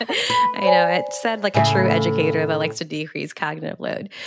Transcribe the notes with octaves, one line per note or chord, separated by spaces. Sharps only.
B4
C5 D5 G#5
A2 C#3 E5 G#5